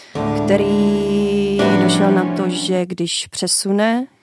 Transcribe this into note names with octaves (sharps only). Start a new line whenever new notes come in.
D2 A2 D3 G#3
A2 C3 F3 G3 C#4 D4 F#4 B4